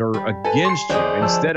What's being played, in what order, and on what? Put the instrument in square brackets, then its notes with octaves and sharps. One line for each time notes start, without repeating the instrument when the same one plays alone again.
[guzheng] G3
[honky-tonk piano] A4 B4 [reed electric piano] G#5
[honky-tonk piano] C6 C7
[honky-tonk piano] G1 [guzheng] G#4 D#5 G5 [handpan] C5 D5
[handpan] F3 [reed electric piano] C5 A5 E6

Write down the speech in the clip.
are against you instead